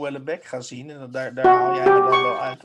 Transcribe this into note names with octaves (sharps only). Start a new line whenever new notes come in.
F#4
G4
C#6